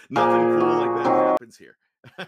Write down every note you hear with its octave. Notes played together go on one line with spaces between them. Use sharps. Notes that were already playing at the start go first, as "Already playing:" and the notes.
A#2 F3 A#3 G#4
F#4
D#3 F#3 C4